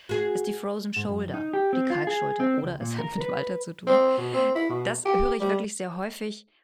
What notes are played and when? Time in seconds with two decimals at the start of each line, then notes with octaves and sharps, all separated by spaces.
0.09 F#4 G#4
0.96 G#2
1.09 F#2
1.34 D#4
1.53 G4
1.73 C4
1.90 F4
2.07 G#4
2.40 C4
2.63 C#2
2.81 A#2
2.99 A#4
3.21 B4
3.87 C4
4.18 B2
4.33 C4
4.55 E4
4.70 B2
5.05 G4
5.40 G3